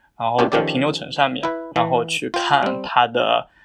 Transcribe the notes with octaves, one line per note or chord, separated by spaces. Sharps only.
B2 C#4 D4 F4 G4
D#3 F3 C#4 G4 A4 D5
E4 B4
E3
F4 G5
G3 C4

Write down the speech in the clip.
然后的平流层上面，然后去看它的